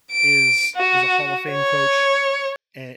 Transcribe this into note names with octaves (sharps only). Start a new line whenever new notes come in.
D7
F#4
C#5